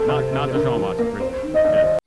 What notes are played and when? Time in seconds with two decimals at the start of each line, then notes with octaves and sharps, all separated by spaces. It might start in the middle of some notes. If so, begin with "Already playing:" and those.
Already playing: C4 A4
0.10 C3
0.32 C3
0.54 D3 A#4
0.76 F3
0.99 A#3
1.20 C4 C5
1.43 D#3
1.54 D#5
1.64 D#2 D5
1.75 D#5
1.82 C5